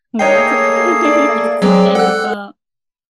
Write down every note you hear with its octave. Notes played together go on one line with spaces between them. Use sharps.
D4 D#4 A#4 C#5 D#5 G5 C7
A3 A#3 G#4
D5
F#3 G#3 C4 D5
A4 F#5 F#6